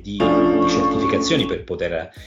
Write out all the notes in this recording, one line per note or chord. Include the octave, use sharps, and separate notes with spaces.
F3 A3 C#4 D4 A4 C#6 F7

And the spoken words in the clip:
di, di certificazioni per poter eh,